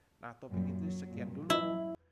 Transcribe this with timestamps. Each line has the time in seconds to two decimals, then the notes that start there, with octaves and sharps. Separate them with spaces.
0.49 F#2 A#2 G3
0.80 F#3
1.09 G2 A#2
1.50 F#3 E4